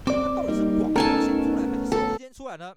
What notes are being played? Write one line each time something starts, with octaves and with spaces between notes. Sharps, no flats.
C4 D5 D6
G3 A#3 D#4
A3 B3 C#4 A4 A#4 G#5 A5
A4